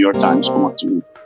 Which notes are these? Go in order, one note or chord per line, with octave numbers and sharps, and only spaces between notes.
C3 G3 A#3
C3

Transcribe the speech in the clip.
York Times, como tú